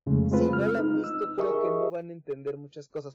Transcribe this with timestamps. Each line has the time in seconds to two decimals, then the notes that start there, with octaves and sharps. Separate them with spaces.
0.06 F2 C#3 G#3 A3
0.31 G#3 A3 C4 F4 B4
0.53 F6
0.79 D#4
1.04 E6
1.38 G4 G#4 A#4 D#5 E5 C#6